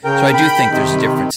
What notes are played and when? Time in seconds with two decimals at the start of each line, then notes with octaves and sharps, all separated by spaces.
0.05 C#3 A#4 G5
0.34 G5 B5
0.70 C3 D#3